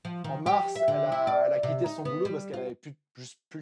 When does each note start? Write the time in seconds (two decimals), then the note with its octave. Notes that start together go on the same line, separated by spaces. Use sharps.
0.05 F3
0.24 D#3
0.46 G4
0.76 E5
0.88 D3
1.12 E4
1.27 D5
1.63 C3
1.86 D#4
2.05 B3
2.25 G3
2.54 F4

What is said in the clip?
en, mars, elle a, elle a quitté son boulot parce qu'elle avait plus, plus, plus,